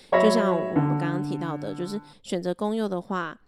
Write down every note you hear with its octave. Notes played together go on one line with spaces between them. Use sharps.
F#3 C#5 E5 B5 A#6
D3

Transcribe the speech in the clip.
就像我们刚刚提到的，就是选择公幼的话。